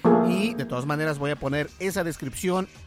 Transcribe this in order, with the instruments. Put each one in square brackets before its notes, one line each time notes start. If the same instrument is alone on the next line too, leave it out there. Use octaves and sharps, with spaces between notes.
[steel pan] F3 A3 A#3 G#4 A4